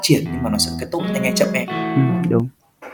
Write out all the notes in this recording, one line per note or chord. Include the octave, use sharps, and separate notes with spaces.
E2
F#3 G#3
E3 A3 F#4
F3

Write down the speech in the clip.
triển nhưng mà nó sẽ có cái tốc độ nhanh hay chậm em. Ừ, đúng.